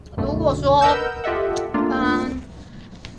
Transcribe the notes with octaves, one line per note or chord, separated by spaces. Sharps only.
B1 F#2 D3 A3
A#4 B4 D#5 F#5 E6 G6
F4 G4 A4 D#5 E5 F#5
A3 A#3 D4 F4